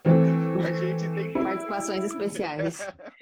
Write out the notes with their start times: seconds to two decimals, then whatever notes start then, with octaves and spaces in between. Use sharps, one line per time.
0.05 E3 A3 C4
1.35 E4